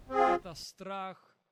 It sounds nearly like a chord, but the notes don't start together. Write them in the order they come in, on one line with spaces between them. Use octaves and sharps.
C4 G#4 F4